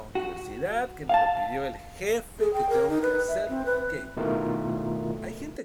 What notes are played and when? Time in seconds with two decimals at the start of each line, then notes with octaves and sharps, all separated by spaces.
0.15 F#4
1.09 F5 A5
2.39 G#4
2.53 G5
2.69 A#4
2.89 D#4
3.02 B4
3.28 E5
3.49 C4
3.65 B4
4.17 B2 D#3 A3 E4 F4 A#4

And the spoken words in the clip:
universidad, que me lo pidió el jefe, que tengo que hacerlo. Ok. Hay gente